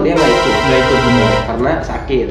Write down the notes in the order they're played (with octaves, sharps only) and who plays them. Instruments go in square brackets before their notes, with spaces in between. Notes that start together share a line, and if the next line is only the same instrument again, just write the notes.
[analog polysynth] A#4 C5 E5 G5 B5